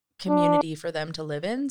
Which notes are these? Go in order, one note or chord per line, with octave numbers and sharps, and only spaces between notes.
D4